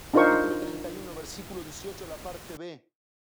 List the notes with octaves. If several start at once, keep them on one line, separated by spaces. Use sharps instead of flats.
D4 D#4 F4 A#4 C5 C#6